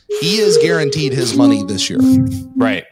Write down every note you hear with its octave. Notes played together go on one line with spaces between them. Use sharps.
G#4
G#4
G#4
A#4
G#4
G4
F4
C#4
C4
C4